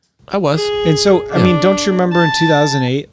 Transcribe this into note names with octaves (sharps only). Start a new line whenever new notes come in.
G#4
D4
A5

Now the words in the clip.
I was. And so, I Yeah. mean, don't you remember in 2008?